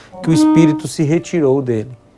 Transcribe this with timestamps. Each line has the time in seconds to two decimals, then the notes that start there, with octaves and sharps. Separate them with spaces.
0.13 F#3
0.23 B3
0.32 D#4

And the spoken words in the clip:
que o espírito se retirou dele.